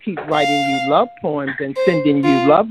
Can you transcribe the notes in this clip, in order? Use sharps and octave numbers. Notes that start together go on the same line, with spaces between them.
F5
C5
F4